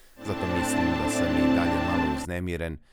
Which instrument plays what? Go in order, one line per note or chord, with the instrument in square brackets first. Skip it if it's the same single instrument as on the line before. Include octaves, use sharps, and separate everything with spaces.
[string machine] A2 C4 D4 A5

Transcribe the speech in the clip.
Zato mislim da sam i dalje malo uznemiren,